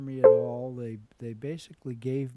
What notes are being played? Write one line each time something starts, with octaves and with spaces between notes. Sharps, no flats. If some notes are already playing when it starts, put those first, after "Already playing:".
A4 C5